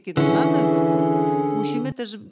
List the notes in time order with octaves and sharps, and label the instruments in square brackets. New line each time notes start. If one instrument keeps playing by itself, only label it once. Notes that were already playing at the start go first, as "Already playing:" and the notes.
[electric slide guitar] D3 C#4 [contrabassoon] E3 [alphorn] G#4